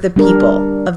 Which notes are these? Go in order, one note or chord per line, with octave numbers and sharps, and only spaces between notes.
G3 D4 A#4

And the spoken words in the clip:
the people of